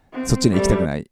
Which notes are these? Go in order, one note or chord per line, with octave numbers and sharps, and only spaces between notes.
C4
G3 A3